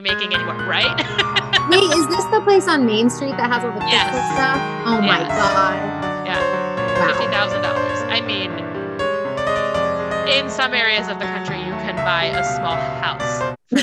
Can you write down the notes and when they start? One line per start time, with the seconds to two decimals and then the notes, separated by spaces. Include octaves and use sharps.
0.09 G#3 G#6
0.34 A#2 G6
0.59 A#2 F#6
0.83 C2 F6
1.09 G#3
1.21 D6
1.33 C2
1.57 B2 C#6
1.77 D#6
1.82 G3
1.94 D#6
2.07 G3
2.13 A#5
2.31 G3
2.56 G3
2.81 B2
3.06 D#3
3.31 F#3
3.56 F#3
3.80 D#3 A5
3.99 G5
4.05 F#3
4.17 G#5
4.30 D#3
4.36 G5
4.54 G#3 G5
4.80 G#3
4.92 F5
5.04 D3
5.29 F#2 E5
5.36 D#5
5.43 D5
5.50 D3 D#5
5.78 D3
6.02 F#3 D5
6.28 F#3
6.34 C#5
6.40 C5
6.53 F#3
6.77 A#2 C#5
6.88 C#5
6.95 C5
7.02 A#2
7.14 C#5
7.27 A#2
7.33 D5
7.51 G2 D5
7.64 C#5
7.76 G2 C5
7.89 C#5
8.00 A#3
8.26 G2
8.50 E3
8.74 G3
8.99 G#3 C#5
9.25 C3
9.37 D5
9.47 G#3 D#5
9.56 D5
9.74 F2 D5
9.99 G#3
10.11 D#5
10.23 G#3
10.48 A3
10.73 A3
10.97 F#3
11.23 F#3
11.48 D#2
11.72 A3
11.97 C#2 E5
12.21 G3
12.33 F5
12.46 B2
12.70 C#2 E5
12.96 C#2
13.20 B2 D5
13.41 C5